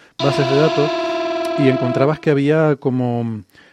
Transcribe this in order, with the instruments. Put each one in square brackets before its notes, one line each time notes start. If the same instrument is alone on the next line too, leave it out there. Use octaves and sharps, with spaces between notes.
[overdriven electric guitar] E4 F4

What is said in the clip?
bases de datos y encontrabas que había como